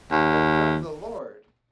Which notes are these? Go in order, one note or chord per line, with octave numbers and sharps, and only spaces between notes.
D#2